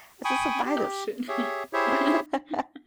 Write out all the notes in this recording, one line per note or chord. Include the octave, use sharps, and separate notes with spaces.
G5 G#5 B5 C#6 D#6
G4
G4 G#4 C#5 E5
E4 G4 G#4 C5 C#5 E5